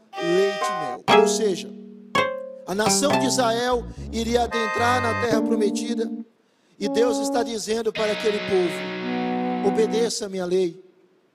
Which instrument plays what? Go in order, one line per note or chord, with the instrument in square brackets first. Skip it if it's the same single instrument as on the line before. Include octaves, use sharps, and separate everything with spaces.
[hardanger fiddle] G4 D#5
[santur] C5 F#5 G5
[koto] G3 A#3 G#4 E5
C5 C#5
G3
C3 A5
[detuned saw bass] A#1
C#2
[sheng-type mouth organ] C5 D#5 A5
[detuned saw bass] G2
[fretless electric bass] A3 A#3 D4
[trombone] C#4
[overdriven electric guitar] F#3 D#4
[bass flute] B3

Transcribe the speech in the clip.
leite e mel. Ou seja, a nação de Israel iria adentrar na terra prometida, e Deus está dizendo para aquele povo: obedeça a minha lei,